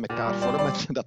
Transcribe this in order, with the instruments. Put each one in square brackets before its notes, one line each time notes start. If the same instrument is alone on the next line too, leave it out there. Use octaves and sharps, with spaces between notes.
[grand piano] A#2
G3
C4 D5
G3 D5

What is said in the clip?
elkaar vormen, dat